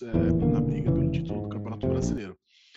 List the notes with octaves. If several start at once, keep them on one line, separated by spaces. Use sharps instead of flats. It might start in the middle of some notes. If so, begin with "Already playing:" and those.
D1 E2 A#2 E3
D#1 B2 D3 A#3
F1 C#3 E3
G#2
F2 C3
A#1